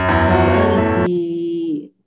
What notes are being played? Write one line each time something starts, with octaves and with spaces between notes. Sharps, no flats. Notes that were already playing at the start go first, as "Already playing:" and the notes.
Already playing: F#2
E2 E4
E2 F#4
A3 C#5
A2 E5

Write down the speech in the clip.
gambaran lebih